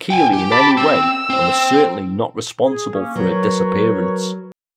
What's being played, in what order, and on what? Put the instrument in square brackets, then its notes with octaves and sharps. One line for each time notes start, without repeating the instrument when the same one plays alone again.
[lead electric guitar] G5 G#5
G4
[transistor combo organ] A5 B5 D6
[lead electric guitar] C4 [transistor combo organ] E6
[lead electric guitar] C4 C5
[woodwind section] G#4
A#3 C#4
[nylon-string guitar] F#3 [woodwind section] A#4 B4 C#5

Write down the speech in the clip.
Keighley in any way and was certainly not responsible for her disappearance.